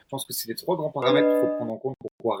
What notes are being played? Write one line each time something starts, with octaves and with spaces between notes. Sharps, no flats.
B4
D4
D#5